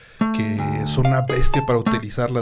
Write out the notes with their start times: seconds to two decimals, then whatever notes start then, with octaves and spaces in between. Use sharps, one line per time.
0.21 A3
0.59 D2
1.05 F5
1.30 G#4
1.54 A5
1.86 A3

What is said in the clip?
que es una bestia para utilizarla.